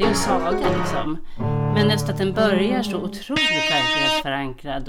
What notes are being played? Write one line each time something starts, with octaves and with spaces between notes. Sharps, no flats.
A#1 F#2 G#4 A#4 C#6
C4 F#4 A#4
G#3 F#4
G1 G#2 F3 F#4 C#5 D#6
A2 D3
G3 G#3
D#4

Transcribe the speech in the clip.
är ju en saga liksom. Men just att den börjar så otroligt verklighetsförankrad